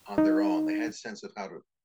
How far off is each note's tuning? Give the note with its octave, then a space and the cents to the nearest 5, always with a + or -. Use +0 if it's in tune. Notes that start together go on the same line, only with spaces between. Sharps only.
D#4 +0